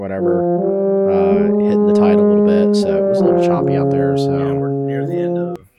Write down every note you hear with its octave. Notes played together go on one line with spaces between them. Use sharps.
F3
G3
G#3
G3
F3
C#3
F3